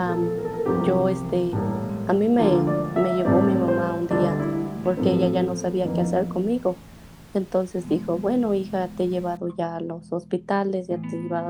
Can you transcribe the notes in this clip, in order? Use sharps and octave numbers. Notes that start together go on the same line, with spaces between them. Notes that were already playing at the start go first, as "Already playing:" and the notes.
Already playing: A#2 F3 A#3
A4
A#4
A4
A#4
C2 C3 F3 C4 G4
A2 G3 A#3
D2 D3 F3 A#3 F4
D5
E5
A2 G3 C4 D5
C5
D2 D3 G3 D4
E4
A2 F3 A3 C4
F2 E3 A#3